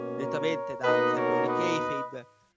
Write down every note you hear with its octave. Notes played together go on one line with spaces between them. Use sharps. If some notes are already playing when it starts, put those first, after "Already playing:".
Already playing: B2 A#3 C#4
A#4 C#5
B2 A#3 D#4 B4 D#5
A#4 C#5
B4 D#5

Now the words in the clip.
direttamente da sempre Holy Kayfabe,